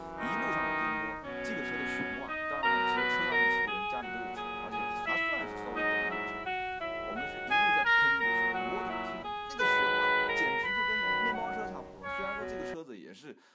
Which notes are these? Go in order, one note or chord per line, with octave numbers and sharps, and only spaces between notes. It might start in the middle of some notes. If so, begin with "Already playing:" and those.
Already playing: F#2 E3
D#3 D#4
B2 F#3 C#4 C#5
D#4 D#5
B2 F#3 A#4 A#5
B4 B5
A#4 A#5
G#4 G#5
A#2 F#3 F#4 F#5
G#4 G#5
G#4 G#5
E4 E5
G#2 F#3
D#4 D#5
E4 E5
F#4 F#5
G#2 D#3 F#3 E4 E5
F#4 F#5
G#4 G#5
A#4 A#5
A#2 F#3 A#4 A#5
F#4 F#5
E4 E5
G#4 G#5
G#2 D#3 F#3 B4 B5
A#4 A#5
B4 B5
F#2 D#3 F#3
F#4 F#5
C#4 C#5
B2 F#3